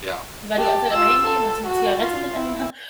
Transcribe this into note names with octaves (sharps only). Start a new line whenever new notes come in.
G4 A5
F4 E6
A4
F#4
F4
E4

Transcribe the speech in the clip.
Ja. Die war die ganze Zeit am Handy und hatte eine Zigarette in der anderen Hand.